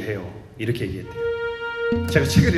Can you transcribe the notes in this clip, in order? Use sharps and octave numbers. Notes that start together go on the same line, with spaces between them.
A#4
F2 A#3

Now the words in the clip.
해요. 이렇게 얘기했대요. 제가 책을